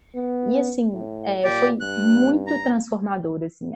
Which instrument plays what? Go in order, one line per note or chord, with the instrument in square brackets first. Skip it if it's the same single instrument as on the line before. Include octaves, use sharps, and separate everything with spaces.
[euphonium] B3
A2
[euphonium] A#2 [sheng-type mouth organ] G4 D5
[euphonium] G2 [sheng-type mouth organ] F#6
[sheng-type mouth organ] A#5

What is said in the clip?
E assim, é, foi muito transformador, assim.